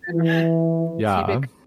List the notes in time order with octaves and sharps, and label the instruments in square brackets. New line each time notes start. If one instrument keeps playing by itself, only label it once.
[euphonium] E3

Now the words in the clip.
Ja, Zwiebel.